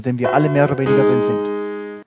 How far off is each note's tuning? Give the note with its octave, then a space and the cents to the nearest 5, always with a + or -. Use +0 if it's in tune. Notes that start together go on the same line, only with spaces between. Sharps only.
F#4 +0 B4 +45 E5 +10
G#3 -10 D#4 +0